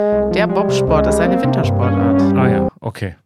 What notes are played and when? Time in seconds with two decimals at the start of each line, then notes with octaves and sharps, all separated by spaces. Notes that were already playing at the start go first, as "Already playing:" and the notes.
Already playing: G#3
0.12 C2
0.31 F3
0.49 G3 G#3
0.68 C3
0.87 C#2 G#3
1.06 G3
1.25 A#3 C4
1.44 C3
1.63 G2
1.82 C#4
2.01 G2
2.19 G3
2.38 E2 C4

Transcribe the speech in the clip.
Der Bobsport ist eine Wintersportart. Ah ja, okay.